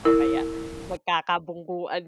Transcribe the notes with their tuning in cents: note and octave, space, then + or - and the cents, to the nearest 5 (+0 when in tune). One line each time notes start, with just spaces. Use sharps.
E4 +0 A#4 -25